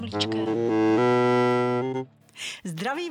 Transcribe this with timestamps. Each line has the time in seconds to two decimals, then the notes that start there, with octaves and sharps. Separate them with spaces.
0.13 G#2
0.26 A2
0.46 A2
0.54 A#2
0.69 A2
0.97 B2
1.82 C3
1.94 C3